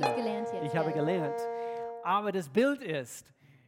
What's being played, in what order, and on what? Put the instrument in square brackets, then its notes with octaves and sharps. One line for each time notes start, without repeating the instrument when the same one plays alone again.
[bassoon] A#3 [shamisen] D5 G#5